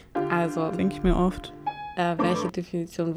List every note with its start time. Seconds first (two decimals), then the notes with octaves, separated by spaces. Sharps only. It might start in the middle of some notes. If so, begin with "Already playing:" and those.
0.15 D3 F4 G4
1.66 G#5
2.19 G2 D#3 A3 C4 C#6 D6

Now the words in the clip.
Also, denke ich mir oft. äh, welche Definition